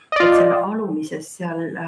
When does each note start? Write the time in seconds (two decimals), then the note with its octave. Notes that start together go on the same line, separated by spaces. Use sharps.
0.12 D#5
0.16 D5
0.20 F4